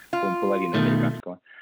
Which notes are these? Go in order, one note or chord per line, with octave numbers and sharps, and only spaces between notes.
F4
B2 D#3 A3